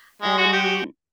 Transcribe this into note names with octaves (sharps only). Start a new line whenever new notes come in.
G#3
F#4
G4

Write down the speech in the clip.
Um,